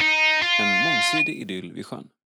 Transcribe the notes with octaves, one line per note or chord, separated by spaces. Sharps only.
D#4
F4